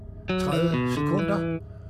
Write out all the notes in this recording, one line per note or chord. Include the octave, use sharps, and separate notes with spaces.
F#3
E3
B2
D3
E3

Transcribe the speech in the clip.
30 sekunder,